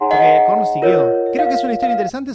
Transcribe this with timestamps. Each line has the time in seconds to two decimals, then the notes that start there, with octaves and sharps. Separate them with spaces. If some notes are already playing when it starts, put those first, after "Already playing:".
Already playing: D#4 G#4 C#5 F#5 G#5 A#5 C6
0.11 D#5 F#5
0.82 F4 A#4 C#5
1.39 F5
1.83 F5